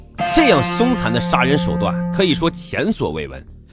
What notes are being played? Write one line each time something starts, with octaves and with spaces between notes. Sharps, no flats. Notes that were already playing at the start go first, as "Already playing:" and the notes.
F3 F5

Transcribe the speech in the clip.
这样凶残的杀人手段可以说前所未闻。